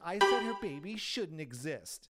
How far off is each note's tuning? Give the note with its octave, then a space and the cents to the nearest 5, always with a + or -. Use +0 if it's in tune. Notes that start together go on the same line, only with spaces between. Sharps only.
G4 +0 G5 +25 B5 +0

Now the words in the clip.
I said her baby shouldn't exist.